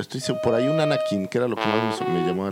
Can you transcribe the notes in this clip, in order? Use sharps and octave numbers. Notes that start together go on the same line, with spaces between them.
D#5
A2
F#4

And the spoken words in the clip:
estoy por ahí un Anakin, que era lo que más me, me llamaba